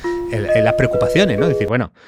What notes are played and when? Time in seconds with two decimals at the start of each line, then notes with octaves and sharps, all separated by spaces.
0.04 F4
0.49 D#5
0.93 B4
1.38 G#4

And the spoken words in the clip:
en, las preocupaciones, ¿no? Es decir, bueno,